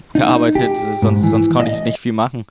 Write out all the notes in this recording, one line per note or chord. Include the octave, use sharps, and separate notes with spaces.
D#4
G4
G#2
E3
D#5